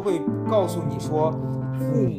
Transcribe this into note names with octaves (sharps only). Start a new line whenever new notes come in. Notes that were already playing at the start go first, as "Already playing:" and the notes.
Already playing: G4
D4
A2
A3
F3
D2
C3
A3
C3
C3
C4